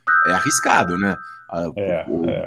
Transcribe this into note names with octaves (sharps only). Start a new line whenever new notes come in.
D#6 E6 F#6 G6 A#6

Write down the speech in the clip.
é arriscado, né? É, o, é.